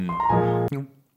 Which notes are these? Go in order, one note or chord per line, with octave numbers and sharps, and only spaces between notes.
C6
A#5
A#2 F3 G#3 G#5